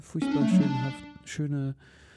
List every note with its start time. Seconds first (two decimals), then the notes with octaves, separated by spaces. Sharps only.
0.22 C#4
0.31 D4
0.41 A3
0.51 F#3
0.60 D4